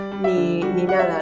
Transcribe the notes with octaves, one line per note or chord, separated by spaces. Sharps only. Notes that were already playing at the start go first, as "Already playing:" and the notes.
Already playing: G3 D5
G3
E5
D3
G3 F#4
G3 F#5
E5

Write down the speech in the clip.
ni, nada.